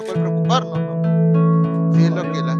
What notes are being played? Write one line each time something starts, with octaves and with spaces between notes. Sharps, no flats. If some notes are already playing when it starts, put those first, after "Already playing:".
Already playing: A3
E3
E3
E3
A3
C#4
E3
E3
C#4